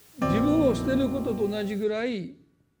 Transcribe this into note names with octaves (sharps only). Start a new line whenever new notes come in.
A#1 F2 B2 E3 C4 D5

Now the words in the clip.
自分を捨てることと同じぐらい